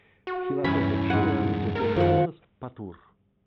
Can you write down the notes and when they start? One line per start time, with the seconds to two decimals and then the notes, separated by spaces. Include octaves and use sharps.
0.27 F#4
0.64 E2 G2 E3 C#4 B5
1.10 G#2 F#5 G#5
1.75 G#3 A3 A#4
1.96 F#2 D#3 F3 F#5